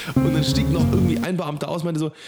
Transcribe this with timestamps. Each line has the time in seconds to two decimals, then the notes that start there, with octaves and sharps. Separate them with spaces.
0.16 D2 C#3 C4
0.47 D2 C#3
0.79 G#1 F#2 C#3 A#3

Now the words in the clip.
Und dann stieg noch irgendwie ein Beamter aus, meinte so,